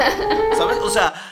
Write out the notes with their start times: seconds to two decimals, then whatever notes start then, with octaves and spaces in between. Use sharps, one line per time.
0.08 G4
0.22 G#4
0.36 A4
0.50 G#4 A#4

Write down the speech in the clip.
¿Sabes? O sea,